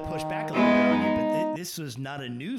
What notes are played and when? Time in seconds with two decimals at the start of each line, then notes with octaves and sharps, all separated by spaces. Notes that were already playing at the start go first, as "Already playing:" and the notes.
Already playing: D#3
0.53 E3 G#3 B3
0.90 D#4